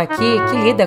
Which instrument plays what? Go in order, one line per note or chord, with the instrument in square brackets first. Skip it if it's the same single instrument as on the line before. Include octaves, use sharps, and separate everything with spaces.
[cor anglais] D#4
[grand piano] A2 [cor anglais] F#4
[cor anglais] F#4
[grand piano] A2
[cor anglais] D4